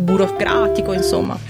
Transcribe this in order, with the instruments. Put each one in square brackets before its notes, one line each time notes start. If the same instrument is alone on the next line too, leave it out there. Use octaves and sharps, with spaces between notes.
[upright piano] A4
G4
F4
[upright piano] E4 [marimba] G4
[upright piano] F4 [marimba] G4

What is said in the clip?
burocratico, insomma.